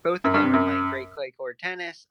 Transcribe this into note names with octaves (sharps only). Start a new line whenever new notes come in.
F#2
G2
C3
F#2